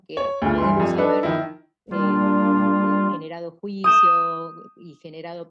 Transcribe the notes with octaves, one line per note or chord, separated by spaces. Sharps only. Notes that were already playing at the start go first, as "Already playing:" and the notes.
C#5
D2 C#3 F4
G2 E3 C6
F2 G3
D4 D#4 A4 B4
D#3 F3 E4
G3 A#3 D4 F4
D#6 G6 E7